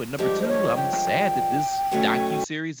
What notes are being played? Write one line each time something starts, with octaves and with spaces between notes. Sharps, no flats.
G2 D3 F3 G#3 G4
C5
C#5
G5
B2 F#3 A3 C#4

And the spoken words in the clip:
And number two, I'm sad that this docu series